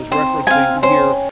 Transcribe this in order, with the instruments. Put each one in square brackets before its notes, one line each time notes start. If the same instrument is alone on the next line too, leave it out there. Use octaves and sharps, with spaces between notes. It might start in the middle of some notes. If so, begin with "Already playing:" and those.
Already playing: [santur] D#4
[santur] C4 [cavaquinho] C5
[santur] C4 [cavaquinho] F5 G#5
[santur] C#4 [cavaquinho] C5